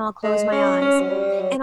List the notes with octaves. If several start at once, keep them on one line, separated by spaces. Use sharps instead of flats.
G#3
C#4
C#4
F#3
G3
F#3